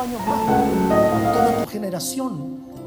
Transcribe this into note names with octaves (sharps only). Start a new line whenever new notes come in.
A#5
A3 A5
C#2 F#5
F#3
A2 D#5
A2 F5
F5
A#3 F#5